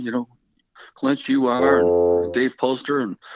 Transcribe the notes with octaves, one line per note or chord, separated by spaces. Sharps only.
F2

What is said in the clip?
You know, Clint, you are, and, Dave Polster, and